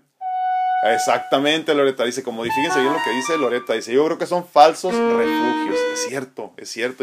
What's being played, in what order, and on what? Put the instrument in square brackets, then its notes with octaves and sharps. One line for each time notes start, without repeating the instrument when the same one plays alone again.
[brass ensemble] F#5
[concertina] A5
F#4
E4
A#5
D6
[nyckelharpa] A#3
D#4
B4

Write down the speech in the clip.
Exactamente, Loreta dice, como fíjense bien lo que dice Loreta, dice, yo creo que son falsos refugios. Es cierto, es cierto.